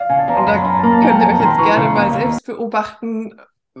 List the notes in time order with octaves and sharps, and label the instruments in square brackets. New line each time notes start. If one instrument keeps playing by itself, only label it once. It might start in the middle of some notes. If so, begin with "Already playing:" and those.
Already playing: [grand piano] D5 F5
[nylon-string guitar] C#3 [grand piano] G#5
[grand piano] A5
[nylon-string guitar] E2 [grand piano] A#5
[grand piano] C6
[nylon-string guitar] F#2 [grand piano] B5
[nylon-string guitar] F#2 [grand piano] A#5
[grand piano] A5
[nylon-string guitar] A#3 [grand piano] A#5
[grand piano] A5
[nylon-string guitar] F#3 [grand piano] G#5
[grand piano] G5
[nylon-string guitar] F2 [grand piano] G#5
[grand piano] A5
[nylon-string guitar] D#3 [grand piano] A#5 C6
[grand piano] B5
[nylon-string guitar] E3 [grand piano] C#6
[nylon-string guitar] C#3
D#2
D#2